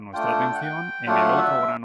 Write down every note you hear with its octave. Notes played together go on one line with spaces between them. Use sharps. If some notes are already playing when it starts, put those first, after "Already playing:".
A3 D4 F4 G5
F#5
G5
F#3 A3 D4 F4 F#5
E5